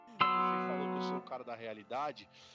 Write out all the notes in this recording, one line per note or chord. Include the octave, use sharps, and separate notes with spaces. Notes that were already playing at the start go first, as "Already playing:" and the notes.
F#3 B3 C6 E6